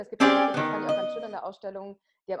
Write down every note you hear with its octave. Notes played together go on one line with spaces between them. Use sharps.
C4 C#4 G4 G#4 D5
D#3 B3
D#5